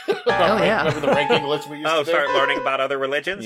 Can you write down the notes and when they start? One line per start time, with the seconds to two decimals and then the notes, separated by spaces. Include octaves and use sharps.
0.29 B1 D5 G5 G#5 A#5 G#6
1.12 G#5 A5
2.25 B4 C5 B5 A6